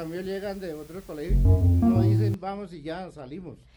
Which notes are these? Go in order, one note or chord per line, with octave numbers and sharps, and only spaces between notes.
F#1
F#2
F2
A#3
A2